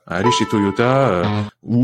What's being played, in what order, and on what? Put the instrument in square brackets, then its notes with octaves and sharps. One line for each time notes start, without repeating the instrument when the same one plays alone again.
[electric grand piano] A4 B5
[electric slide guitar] G#2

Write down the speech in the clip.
À aller chez Toyota euh, où